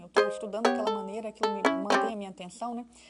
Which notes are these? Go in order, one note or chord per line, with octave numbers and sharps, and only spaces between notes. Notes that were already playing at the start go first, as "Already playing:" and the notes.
G#4 C5 D#5
B3 G4 C#5
A4
A4
C#4 E4
G3 C4 C#4